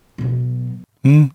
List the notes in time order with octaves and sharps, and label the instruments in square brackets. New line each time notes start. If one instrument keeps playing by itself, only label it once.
[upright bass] B2 F#3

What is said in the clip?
Mm.